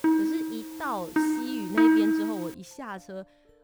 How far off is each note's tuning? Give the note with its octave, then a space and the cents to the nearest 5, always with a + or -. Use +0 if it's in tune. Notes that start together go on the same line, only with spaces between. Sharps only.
D#4 +40
D#4 -5
D#4 +40